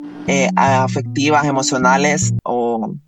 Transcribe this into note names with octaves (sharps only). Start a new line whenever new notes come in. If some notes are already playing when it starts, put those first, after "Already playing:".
Already playing: D4
F#3
A#2
B3
D4
F#3
A#2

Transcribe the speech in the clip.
eh, afectivas, emocionales o